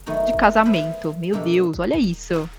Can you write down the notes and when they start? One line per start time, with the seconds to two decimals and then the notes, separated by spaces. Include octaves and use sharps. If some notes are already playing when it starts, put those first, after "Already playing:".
0.06 D#3 F#3 A3 B3 D#4
0.65 B4 C5 D5 E5 A5 B5
1.33 B2 A#3 D4 G4 A4